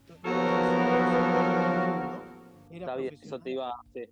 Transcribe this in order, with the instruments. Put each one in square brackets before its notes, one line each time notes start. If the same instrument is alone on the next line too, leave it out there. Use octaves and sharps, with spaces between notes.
[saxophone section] D#2 A4 A#4 [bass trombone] F3 [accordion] F#3 F#4 [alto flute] B3